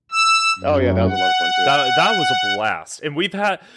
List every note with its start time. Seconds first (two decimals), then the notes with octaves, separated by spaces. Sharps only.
0.12 E6
0.59 F#2
1.08 F#5